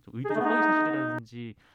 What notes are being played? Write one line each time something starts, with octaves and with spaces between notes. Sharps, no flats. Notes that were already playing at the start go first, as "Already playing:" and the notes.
G#4
D#4
A3
B3
D#4